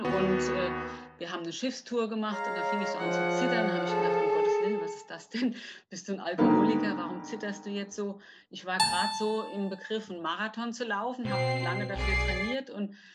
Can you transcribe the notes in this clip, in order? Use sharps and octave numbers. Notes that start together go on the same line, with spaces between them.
D#2 B3 F#4
G#3 C#5 F5 A#5
F3 F#5
G#4 A4
G#2 D3 D#3 G3 A#3 B3
A5
B2 C4 C7
B1 G#4 D5 C7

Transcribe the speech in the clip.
Und äh, wir haben eine Schiffstour gemacht und da fing ich so an zu zittern. Habe ich gedacht, um Gottes Willen, was ist das denn? Bist du ein Alkoholiker? Warum zitterst du jetzt so? Ich war gerade so im Begriff, einen Marathon zu laufen, habe lange dafür trainiert und